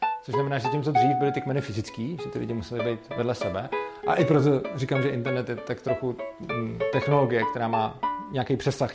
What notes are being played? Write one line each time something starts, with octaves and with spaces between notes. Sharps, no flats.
B4 A5
G#4 B5
G#4 A5
G#4 F#5
C#4
C#4
B4
G#4
E4
E4 D5
E4 D5
E4 D5
G#4 B4
G#4
C#5
C#4
E4 D5
C#4 C#5
C#4 C#5
A4 D5
E4 E5
E4 C#5
A4 D5
A4 C#5
B4
C#5
A4 D5
D4 B5
G#4 A5
D4 B5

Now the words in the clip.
Což znamená, že tím, co dřív byly ty kmeny fyzický, že ty lidi museli být vedle sebe. A i proto říkám, že internet je tak trochu mm, technologie, která má nějaký přesah